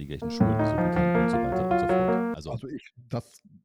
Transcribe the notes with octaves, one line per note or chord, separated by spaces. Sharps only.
A#3
A2
D#4
F3
F3
A#3
F4
F#3
F4
F#3
A#3